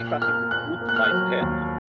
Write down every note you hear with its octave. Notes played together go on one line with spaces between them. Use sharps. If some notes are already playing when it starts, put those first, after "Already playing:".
Already playing: A#2 F#6
A#3 F6
A#2 F#6
A#3
F#6
F6
F#6
F#3
D#2